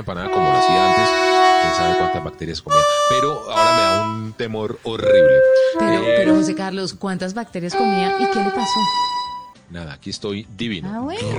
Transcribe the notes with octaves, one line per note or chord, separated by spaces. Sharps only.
E4 F#4
D5
E4
C5
E4
D5
D#4
G4
B5